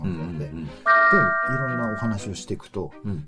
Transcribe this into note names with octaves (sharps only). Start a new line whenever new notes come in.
E5 D6 F6 G6 A#6